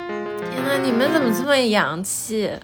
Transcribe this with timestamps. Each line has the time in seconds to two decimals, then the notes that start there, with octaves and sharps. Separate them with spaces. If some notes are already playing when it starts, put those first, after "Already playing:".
Already playing: F4
0.09 G#3
0.26 G#3
0.42 F3
0.58 C3
0.73 C3 F#4
0.90 G#3
1.06 C3 F4
1.21 F3